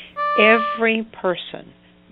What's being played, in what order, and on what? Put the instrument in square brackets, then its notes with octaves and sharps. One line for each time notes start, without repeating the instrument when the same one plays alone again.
[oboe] D5